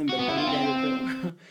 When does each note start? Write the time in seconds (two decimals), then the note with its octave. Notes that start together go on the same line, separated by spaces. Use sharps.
0.09 F#4
0.19 B3
0.28 E4
0.38 F4
0.47 C4